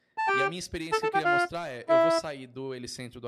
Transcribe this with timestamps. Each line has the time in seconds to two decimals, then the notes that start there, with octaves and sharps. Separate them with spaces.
0.18 A5
0.28 G4 G5
0.92 A4 A5
1.03 A4 A5
1.14 G4 G5
1.25 F4 F5
1.89 E4 E5